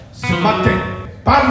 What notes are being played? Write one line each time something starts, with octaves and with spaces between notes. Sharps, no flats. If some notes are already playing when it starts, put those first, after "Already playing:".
B3
F3
D#3
F#3